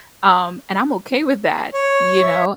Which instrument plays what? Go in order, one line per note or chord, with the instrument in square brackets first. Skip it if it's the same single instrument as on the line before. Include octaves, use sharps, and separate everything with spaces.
[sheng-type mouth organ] C#5
E5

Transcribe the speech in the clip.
Um, and I'm okay with that, you know.